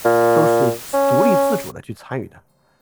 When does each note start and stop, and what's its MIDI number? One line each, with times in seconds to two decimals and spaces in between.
0.05 0.71 46
0.93 1.60 61